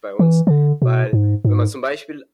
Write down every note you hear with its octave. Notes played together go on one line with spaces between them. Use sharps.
E3
E3
D3
B2
G#2
G#2